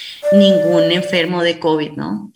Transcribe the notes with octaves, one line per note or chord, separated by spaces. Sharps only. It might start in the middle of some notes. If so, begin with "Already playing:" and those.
D5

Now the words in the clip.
ningún enfermo de COVID, ¿no?